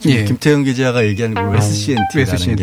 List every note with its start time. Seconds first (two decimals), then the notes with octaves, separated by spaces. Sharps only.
0.97 D#7
1.36 A#3
1.54 G#2
1.97 G5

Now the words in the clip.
예. 김태형 기자가 얘기하는 웨스 CNT라는 CNT.